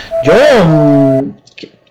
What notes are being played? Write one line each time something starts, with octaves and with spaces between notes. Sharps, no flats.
E5
E5
E5
E5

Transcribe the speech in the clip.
Yo, mm,